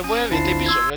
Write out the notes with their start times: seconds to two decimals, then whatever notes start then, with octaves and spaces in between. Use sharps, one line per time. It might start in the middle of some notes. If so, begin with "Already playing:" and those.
0.04 C#4 D#6
0.31 D2 C4 E4 F4 A5 C7
0.66 C6 E6 G#6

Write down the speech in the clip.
voi avete bisogno